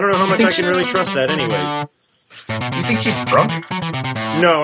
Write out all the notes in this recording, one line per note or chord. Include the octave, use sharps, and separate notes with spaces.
F#3
G3
A3
D4
E4
D4
C4
B3
B3
G3
F#3
E3
D3
A2
B2
C3
B2
A2
A2
C3
B2
B2
D3
E3
F#3
E3
C3
C3
A2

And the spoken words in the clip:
don't know how much I she- can really trust that, anyways. You think she's drunk? No,